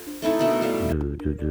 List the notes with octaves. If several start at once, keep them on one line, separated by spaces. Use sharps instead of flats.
A3 D#4 E4 A4
B2 A3 A4
G3 A3 F5